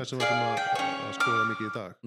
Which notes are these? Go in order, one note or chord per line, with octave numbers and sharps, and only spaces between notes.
G#4 D5 F5
G5
C#4 C#5
D6 F6